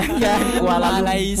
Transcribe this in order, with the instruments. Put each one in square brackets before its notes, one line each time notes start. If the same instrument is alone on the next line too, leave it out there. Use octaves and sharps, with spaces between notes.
[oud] A#3 B3 D4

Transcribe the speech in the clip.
kan Kuala Malaysia.